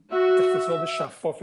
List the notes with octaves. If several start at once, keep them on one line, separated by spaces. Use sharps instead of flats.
F#4 E5